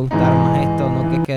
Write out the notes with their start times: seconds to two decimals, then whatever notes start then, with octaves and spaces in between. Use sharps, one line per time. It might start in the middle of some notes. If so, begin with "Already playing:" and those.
0.11 G#2 E3 D#4
1.03 E3